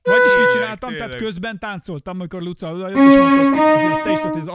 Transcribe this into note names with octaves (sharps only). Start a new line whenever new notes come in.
B4
C#4
D#4